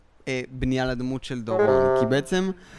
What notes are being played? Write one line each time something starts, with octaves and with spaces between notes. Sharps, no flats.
F#3
G#3
C3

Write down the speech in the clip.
אה, בנייה לדמות של דורון, כי בעצם